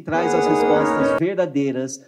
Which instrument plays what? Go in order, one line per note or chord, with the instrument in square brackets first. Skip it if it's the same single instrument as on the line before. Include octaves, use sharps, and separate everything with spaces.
[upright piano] B3 [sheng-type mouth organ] G#4 C#5 F#5
[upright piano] A#3
B3
D#4
A#3
B3
[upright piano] C#4 [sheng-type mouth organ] D#4 A#4 C#5
[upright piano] C#4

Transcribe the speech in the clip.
traz as respostas verdadeiras